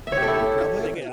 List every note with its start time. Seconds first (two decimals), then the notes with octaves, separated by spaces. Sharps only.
0.07 E5
0.12 C#5
0.17 G4
0.22 A4
0.28 E4